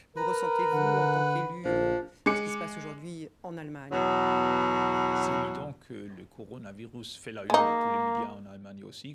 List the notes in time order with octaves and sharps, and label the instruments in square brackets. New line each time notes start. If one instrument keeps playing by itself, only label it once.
[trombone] A#4 [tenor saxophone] B4 [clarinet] A#5
[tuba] D3 [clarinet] F#5
[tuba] A#1 [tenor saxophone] F3 [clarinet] D4
[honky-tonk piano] G#3 G#5 D6 C#7
[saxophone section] E2 B2 F#3
[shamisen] G#3 D#4 [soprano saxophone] A#3